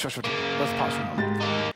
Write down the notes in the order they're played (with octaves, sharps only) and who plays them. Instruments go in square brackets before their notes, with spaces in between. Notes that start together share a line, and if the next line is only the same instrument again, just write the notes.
[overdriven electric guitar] C#3 A#3
[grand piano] G#2 G4 A6
[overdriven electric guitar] A#3 D#4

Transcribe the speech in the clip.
hold, hold, let's pause for a moment.